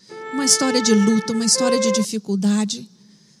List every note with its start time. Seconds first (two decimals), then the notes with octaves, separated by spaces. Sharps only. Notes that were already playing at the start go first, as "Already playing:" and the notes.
0.14 A4
1.56 C5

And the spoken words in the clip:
Uma história de luta, uma história de dificuldade.